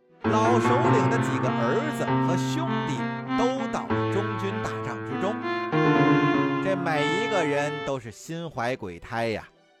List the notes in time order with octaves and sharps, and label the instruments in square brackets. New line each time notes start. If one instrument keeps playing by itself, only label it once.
[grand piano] A2 [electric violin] A#3
[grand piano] A#2
B2
[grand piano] C3 [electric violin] A#3
[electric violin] A3
A#3
[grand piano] C3
[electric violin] A3
A#3
C4
A#3
[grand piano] A2 [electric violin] A3
[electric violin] A3
B3
F4
[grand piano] D#3 [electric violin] F4
[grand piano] D3
C#3
D3
C#3
[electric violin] A4
A4